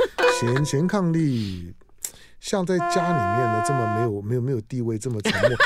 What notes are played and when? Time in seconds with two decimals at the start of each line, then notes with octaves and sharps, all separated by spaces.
0.18 F3 B4
2.79 F4